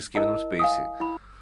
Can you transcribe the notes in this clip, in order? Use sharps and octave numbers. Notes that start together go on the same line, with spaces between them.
E4 A#4 D#5 A5 A#5
F5 G#5 D#6
E4 B5